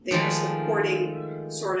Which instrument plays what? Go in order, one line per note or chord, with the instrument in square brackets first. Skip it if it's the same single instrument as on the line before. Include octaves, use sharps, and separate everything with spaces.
[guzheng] D#3 F3 G#3 A3